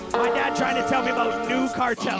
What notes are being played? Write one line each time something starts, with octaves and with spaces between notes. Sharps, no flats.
A#3 D4 A4 A#4 F5